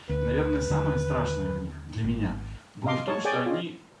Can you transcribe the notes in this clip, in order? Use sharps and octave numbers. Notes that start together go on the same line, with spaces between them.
D2 B4
D#2 D3 D#3
G#1
D#5 F5 C6 D6
C#5 A5
G#4 C#5 D5 G5 G#5
F4 D#5